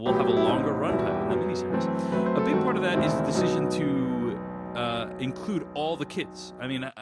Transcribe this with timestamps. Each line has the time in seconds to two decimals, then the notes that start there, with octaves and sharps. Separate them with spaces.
0.06 B1 A2 F#3 B3 G4
0.16 G4
0.27 F#4
0.37 E4
0.47 A1 A2 F#3 C4 D#4
0.88 E1 E2 B2 G3 B3 E4
0.99 F#4
1.09 G4
1.30 F#2 F#3 B3
1.70 F#2 E3 A3 C4
2.12 F#2 F#3 A3 C4 B4
2.26 C5
2.39 A4
2.52 G2 D#3 A3 C4 F#4
2.94 E1 E2 D#3 A3 C4 E4
3.35 B1 B2 F#3 B3 D#4